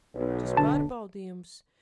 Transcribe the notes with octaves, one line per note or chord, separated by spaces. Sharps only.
B1
D3 A5